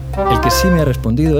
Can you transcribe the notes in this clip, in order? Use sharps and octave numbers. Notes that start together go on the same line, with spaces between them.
G3
G4
D#4
F4
C5